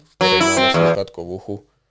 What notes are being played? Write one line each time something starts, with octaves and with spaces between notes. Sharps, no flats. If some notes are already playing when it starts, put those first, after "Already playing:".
F#3
E4
C4
E2